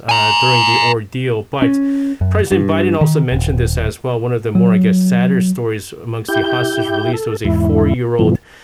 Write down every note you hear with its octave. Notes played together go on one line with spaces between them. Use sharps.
G#5 A#5
C#4
F#2
G2
D#3
D#1
F#3
E4 G4 G6
A4
E2 G#2 E4
G2 B2 E3 F3